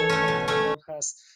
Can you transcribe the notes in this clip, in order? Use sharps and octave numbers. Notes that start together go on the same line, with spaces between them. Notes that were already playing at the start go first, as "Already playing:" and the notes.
Already playing: E3 A4 C#5
A3 C#4
B2
A3 C#4